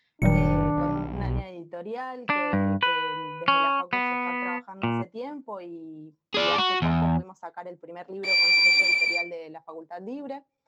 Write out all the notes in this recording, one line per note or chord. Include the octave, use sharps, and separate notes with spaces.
F#1 A#2 D#3 F#3 G3 D4 C#7
B1
D4
G2
B4
C#4
B3
A#2
G#4 D5
F#4
E2
D7